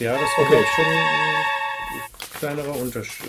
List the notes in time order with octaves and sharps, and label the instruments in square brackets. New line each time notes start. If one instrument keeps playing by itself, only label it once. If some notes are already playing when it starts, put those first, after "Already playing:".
[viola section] C#5 A5 A#5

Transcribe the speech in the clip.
Ja, das war, Okay. glaube ich, schon ein kleinerer Unterschied.